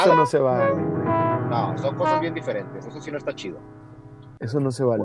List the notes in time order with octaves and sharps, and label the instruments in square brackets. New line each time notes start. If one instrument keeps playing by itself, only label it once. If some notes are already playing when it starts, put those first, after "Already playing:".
Already playing: [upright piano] E3 G#3
[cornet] B4
[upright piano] F#3
[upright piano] C#3 E3 [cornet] C#5
[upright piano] E3 G#3
D#3
C#3 E3
B2 D#3
[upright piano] A2 C#3 [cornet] E4
[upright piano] B2 D#3
B2 D#3
C#3 E3
D#3 F#3
[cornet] D#4